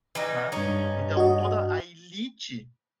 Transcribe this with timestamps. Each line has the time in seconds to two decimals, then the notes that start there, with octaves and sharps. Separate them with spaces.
0.15 E3 G3 D#4
0.52 G2 C#4 D#4
1.17 F#4 D#5